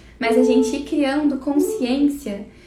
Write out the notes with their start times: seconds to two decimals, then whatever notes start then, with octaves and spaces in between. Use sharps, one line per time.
0.21 A4
1.55 F#4
1.64 A4
1.83 A#4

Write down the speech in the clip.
mas a gente ir criando consciência